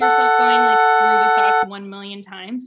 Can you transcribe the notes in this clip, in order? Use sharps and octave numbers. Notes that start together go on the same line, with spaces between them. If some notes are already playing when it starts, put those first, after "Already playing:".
A4 F#5